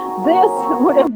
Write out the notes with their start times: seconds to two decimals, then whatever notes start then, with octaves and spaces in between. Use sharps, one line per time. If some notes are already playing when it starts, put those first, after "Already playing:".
Already playing: C4 D#4 F#4 G#4 A#4
0.22 F#3 A#3 C#4
0.56 C4 F#4 C#5
0.89 A#3 F4 C5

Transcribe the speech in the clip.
this would have